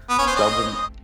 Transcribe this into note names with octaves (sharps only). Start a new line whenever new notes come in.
B3
C#4
C5
D#5